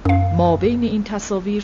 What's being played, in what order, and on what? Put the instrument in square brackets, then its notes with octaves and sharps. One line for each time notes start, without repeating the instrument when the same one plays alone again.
[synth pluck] F#2 F5